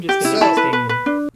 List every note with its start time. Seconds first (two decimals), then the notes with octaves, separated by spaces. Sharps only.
0.09 G4
0.25 E4
0.41 E4 A5
0.57 B4
0.73 B4
0.89 B4
1.06 D4